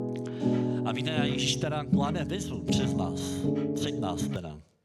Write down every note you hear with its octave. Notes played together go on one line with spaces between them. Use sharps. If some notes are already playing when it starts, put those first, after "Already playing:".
Already playing: B2 G#3 B3 E4 G#4
B2 G#3 D4
C#2 B2 G#3 B3
E2 D3 G#3
F#2 C#3 G#3
D3 A3 C#4 G#4
C#3 G#3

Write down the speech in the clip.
A víte, a Ježíš teda klade výzvu přes nás, před nás teda,